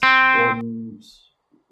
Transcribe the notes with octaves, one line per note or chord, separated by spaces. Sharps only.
C4